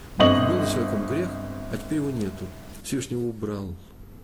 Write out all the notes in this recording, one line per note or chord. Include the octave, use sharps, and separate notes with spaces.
G1 C4 D#5 C#6 F#7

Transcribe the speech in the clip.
Был за человеком грех, а теперь его нету. Всевышний его убрал.